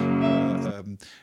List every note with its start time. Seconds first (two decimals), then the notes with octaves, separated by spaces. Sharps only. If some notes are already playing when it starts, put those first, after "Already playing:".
Already playing: F#2 C#3 F#3 A#3
0.21 E5